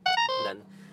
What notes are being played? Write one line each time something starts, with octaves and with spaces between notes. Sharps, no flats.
F#5
A#5
C5